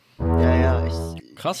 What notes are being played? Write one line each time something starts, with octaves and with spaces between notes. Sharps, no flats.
E2